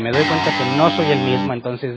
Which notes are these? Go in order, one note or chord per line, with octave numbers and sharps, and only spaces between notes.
F#2
G2
F#2
A#2
G2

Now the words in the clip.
me doy cuenta que no soy el mismo, entonces